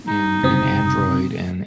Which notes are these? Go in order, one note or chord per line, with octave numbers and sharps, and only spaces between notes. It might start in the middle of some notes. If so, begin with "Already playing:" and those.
D#4
F#1 C3 C4 D#6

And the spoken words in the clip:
in, in Android and,